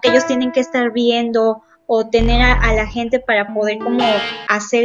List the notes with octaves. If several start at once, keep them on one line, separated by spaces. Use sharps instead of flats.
E4
F1
A3
G4
D#3 A#3 F5 G#5 B5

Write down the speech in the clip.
Que ellos tienen que estar viendo o tener a, la gente para poder como hacer